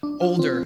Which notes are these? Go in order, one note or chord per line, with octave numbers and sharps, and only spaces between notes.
D4
F4
C4